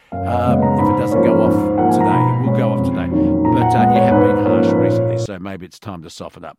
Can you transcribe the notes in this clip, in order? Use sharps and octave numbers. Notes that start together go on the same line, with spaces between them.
F#2 F5
D#5
C#3 G#3 B3
A#5
G#2 B5
F3 A#3 C#4
G#2
F3 A#3 F#5
G#5
A#5
B2 B5
G#3 C#4
F2
D#3 F#3 A#3 C#4
A#2 A#5
F#5
G#3 B3 F#5
C#5
G#2 B4
F3 A#3 C#4
B4
A#2 C#5